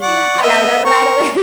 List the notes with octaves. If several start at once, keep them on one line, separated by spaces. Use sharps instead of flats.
D5 F#5 C#6
B3 D#5 E5
A#4 C#6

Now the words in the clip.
La palabra raro